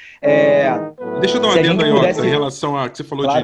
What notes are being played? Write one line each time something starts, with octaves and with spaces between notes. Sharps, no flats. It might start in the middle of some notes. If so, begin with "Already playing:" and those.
A2 E3 G#3 C#4
D#3 D#4
A2 F#3 A3 B3 B4
D#3 A3
A3 A4